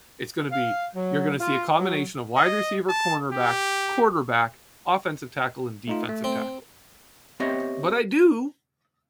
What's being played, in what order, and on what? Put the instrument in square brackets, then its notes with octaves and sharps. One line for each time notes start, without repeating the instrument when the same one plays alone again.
[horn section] F5
F#3
F4
F#3
[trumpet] D#5
A5
G4
[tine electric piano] A3 D#4 F4
A3
[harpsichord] C4
[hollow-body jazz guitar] B3 C4 G4 C#5 D#5 E5